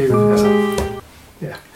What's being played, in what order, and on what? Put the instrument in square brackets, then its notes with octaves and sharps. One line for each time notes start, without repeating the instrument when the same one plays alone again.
[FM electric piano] A#2 D6 [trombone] G#3
[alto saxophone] G4